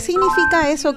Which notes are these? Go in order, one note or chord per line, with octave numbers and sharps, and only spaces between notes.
E6
C6
A5
G6